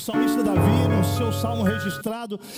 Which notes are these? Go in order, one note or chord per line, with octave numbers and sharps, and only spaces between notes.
A#3 D4 F#4 G4 A4
E1 E2 G2 C#3 B4 D#5
C#5 F5 A5
D#6
D#6 F#6 G#6 A#6